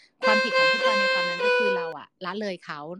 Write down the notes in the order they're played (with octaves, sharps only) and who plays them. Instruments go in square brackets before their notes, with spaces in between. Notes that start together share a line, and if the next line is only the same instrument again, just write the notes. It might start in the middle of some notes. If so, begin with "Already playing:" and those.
[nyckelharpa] C5
C5
C5
B4